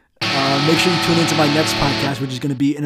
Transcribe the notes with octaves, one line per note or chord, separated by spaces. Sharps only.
A2 F#3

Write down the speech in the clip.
Uh, make sure you tune into my next podcast, which is going to be in